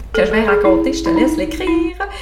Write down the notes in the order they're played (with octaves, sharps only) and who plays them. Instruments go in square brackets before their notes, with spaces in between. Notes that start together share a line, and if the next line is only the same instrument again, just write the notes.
[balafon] A4
A4
G#4
E4
E4
D#4
E4